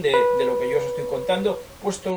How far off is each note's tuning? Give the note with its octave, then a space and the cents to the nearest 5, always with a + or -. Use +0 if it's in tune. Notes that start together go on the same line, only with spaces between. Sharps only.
B4 -15